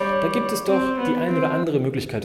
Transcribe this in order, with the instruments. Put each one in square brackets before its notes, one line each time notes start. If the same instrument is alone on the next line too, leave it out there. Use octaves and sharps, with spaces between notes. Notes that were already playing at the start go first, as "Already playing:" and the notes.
Already playing: [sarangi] G3 [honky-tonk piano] C#5
[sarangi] C4
B3
C4